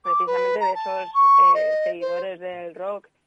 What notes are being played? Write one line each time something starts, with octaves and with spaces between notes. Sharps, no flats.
D6
B4
A#5
A5
C#6
D#5
C5